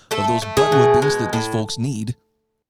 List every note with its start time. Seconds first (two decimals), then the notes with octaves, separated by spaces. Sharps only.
0.11 A3 A4
0.42 A3
0.57 G#4
0.72 B2
1.02 G#3
1.33 A2